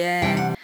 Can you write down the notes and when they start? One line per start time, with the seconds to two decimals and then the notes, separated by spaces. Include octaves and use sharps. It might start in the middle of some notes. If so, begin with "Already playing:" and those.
0.22 C3 E3 G3 D4 G5
0.37 F#5